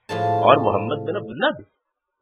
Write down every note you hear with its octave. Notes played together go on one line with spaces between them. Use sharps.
A2 F3 G#3 A5